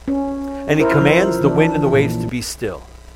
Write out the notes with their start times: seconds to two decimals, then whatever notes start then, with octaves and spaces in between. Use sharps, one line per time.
0.08 C#4
0.79 E4 A#4 C5
1.01 F3
1.41 E3 D4
1.93 A#2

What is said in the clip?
and he commands the wind and the waves to be still.